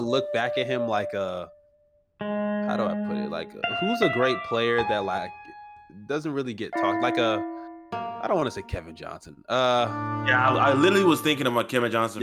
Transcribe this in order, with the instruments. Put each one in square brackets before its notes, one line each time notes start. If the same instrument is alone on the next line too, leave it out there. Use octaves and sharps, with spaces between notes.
[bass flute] D5
[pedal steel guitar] G#3
F5
E5
D6
[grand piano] G#5
[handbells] E4 D5 F5
[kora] A#3
[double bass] A2 D4